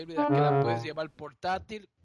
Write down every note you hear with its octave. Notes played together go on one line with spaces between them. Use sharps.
D4
C#3
D3
C#3
A#2